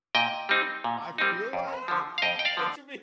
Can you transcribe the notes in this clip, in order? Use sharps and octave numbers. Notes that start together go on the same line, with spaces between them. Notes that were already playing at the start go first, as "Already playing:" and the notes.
A#2 D#5 G5
G3 C4 D#4
A#2
G3 C4 D#4
F2
D3 F3
F5
F2 D#5 G5
G5
D5 F5
D3 F3